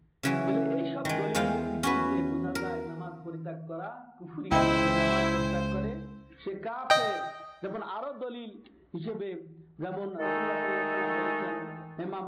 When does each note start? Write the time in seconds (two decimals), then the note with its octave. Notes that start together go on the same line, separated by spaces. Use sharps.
0.23 C#3 E3 F#3
1.05 D#3 G#3
1.35 E2 G#3 F4 C5 F5 G5
1.83 C#4 F#4 B4
2.55 A#4
4.52 C#2 E4 C5 D#5 G5
6.90 D#5 G5
10.20 D#3 G#3 A3 D#4 A4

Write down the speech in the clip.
তাহলে এই সব দলিলের ভিত্তিতে বোঝা যায় নামাজ পরিত্যাগ করা কুফুরি। যে নামাজ পরিত্যাগ করে, সে কাফের। যেমন আরও দলিল হিসেবে, যেমন রসুল্লাহ সাল্লাহ সাল্লাম বলেছেন এমাম